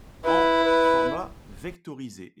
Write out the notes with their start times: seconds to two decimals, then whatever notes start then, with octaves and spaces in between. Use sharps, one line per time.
0.24 E4 B4
0.65 B4